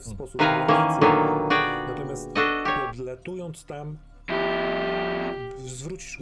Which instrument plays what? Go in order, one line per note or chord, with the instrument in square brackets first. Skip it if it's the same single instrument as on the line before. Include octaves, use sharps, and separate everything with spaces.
[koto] C3 D#3 B4 F5 G#5 A#5
D#3 E3 A#3 C#4
A#2 D3 D#3 F#3 A#3 B3
F#4 G#4 D5 G5
D4 F#4 A4 D#5
G4 C#5
[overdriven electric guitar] F2 E4 [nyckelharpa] G4